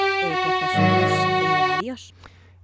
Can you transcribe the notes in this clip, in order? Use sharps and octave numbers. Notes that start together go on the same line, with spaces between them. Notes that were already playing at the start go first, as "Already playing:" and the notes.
Already playing: G4
F#4
G#2 D#3 F#3